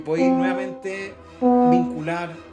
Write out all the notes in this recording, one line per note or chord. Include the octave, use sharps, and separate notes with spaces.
C4
B3